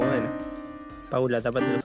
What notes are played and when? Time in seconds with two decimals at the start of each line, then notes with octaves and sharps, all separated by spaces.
0.01 C4 D4 D#4
1.59 C3 D4 G4